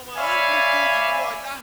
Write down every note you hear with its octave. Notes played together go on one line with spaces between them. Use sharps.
C#5 D5 E5 F5 G#5 B5